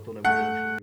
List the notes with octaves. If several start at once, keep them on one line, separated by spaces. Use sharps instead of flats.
A3 F#5